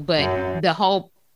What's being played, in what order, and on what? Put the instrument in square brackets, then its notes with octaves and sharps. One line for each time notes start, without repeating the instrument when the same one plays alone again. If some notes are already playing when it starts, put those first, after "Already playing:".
[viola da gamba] F#2